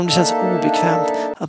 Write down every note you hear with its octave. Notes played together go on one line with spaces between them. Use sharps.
A#3 D4 D#4 A4 E5 A5